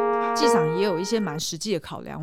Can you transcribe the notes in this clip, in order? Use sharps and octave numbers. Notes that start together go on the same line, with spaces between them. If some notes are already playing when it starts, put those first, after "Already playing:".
Already playing: A#3 G#4
A#4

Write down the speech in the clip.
纪桑也有一些蛮实际的考量。